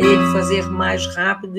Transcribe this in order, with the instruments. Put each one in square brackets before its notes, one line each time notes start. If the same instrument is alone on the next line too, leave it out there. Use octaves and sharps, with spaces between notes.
[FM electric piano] F2 C#5 B5 D#6 E6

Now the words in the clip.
ele fazer mais rápido